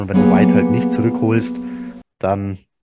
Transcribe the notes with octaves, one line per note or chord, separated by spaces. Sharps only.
F#3 A#3 B3 G4 G#4 C#5